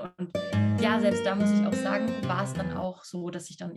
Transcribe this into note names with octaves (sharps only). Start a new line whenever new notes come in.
D5
G#2
A#3
A#4
G#3
C4
C4
C3
E2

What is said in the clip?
Und ja, selbst da muss ich auch sagen, war es dann auch so, dass ich dann